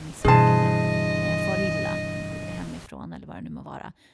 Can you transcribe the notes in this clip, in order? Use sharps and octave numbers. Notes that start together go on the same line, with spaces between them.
G2 B2 D3 E3 G#4 C5 D#5 A5